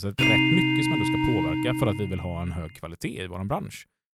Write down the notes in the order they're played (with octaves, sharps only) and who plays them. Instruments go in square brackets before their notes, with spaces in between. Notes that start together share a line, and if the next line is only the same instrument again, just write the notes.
[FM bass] C3 [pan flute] D#4 [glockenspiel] C7 D#7 F7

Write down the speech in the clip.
Så det är rätt mycket som ändå ska påverka för att vi vill ha en hög kvalitet i vår bransch.